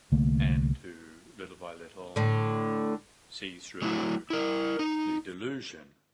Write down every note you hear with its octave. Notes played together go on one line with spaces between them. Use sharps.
C2 D3 A3 A#3
A2 D3
F#3 A3 E4 F#4
E4 A#4
D#4